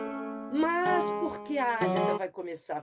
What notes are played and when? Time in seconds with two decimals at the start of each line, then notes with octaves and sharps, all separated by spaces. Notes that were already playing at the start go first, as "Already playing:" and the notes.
Already playing: A3 C#4
0.85 G#3
1.81 F#3
1.96 G#3